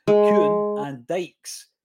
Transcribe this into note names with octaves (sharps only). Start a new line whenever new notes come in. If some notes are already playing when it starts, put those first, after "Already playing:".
G#3